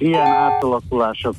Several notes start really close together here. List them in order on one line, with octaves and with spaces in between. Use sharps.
A5 G#4 F#5 G5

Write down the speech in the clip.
ilyen átalakulások,